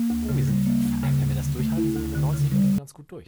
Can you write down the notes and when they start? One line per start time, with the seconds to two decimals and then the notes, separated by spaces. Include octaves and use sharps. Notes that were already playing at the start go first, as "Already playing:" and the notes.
Already playing: A#3
0.10 D2
0.29 C#3
0.47 G3
0.66 A#3
0.85 D2
1.03 C#3
1.22 D2
1.40 D3
1.59 A3
1.77 E4
1.96 D2
2.15 D3
2.33 C#3
2.52 G3